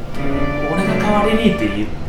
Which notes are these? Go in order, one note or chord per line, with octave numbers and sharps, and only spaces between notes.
C#3 E3 B3 D4 D5
D2 C#3 F#3 B3 D4